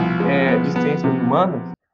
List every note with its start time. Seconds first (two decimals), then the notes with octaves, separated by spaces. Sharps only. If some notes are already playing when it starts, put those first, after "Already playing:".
Already playing: C2 B2 F3
0.20 G#3
0.48 B3
0.76 B3
1.04 C3